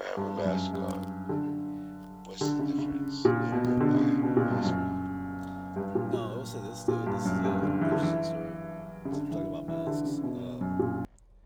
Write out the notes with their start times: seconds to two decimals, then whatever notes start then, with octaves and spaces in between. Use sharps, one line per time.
0.17 G2
0.38 G2
0.45 F#2
0.73 G2
1.29 D3
2.41 D3
2.59 C#3
2.78 C#3
3.25 A#2
3.52 B2
3.67 B2
3.80 D3
3.95 C#3
4.23 B2
4.37 A#2
4.50 G2
4.64 F#2
5.76 G2
5.95 A#2
6.13 A#2
6.88 A#2
7.06 G2
7.25 F#2
7.45 G2
7.62 D3
7.81 E3
7.92 D3
8.03 E3
9.05 C#3
9.12 D3
9.31 E3
9.68 E3
9.87 D3
10.05 C#3
10.24 B2
10.61 F#2
10.79 A#2